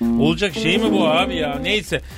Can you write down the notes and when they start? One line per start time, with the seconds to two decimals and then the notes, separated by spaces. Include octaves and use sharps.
0.01 A#2
0.56 A3
0.65 A#3
0.75 B3
0.85 G#2 C4
1.06 C4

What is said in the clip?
Olacak şey mi bu abi ya? Neyse.